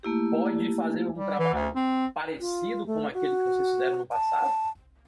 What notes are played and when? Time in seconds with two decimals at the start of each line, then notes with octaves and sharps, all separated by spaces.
0.03 A3 A#3 E4 G4
1.16 G3
1.39 E3
1.53 D2
1.75 C4
2.40 F4
2.87 A3
3.14 F#4
4.12 A5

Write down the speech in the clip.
pode fazer um trabalho parecido com aquele que vocês fizeram no passado?